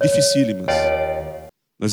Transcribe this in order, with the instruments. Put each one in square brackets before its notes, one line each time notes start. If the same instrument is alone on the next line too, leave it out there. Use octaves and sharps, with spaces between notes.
[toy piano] C#5
[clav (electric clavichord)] D#2 F4 D5 [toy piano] C#5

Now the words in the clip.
dificílimas. Nós